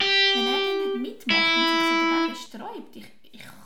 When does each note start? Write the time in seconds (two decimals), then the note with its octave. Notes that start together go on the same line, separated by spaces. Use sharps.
0.01 G4
1.30 E4